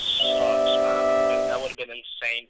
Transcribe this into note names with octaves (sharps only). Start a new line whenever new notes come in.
B3 D4 G4 C5 D5 E5